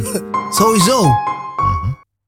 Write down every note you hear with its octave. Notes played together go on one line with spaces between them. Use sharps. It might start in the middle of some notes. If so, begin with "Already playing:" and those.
Already playing: G#2 G3 A#3
C6
C#6
C6
G#5
C6
C#6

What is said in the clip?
sowieso. Mhm.